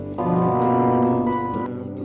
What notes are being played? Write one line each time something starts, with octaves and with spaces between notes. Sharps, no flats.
B2 F3 B3 D4 F4
A#3
B4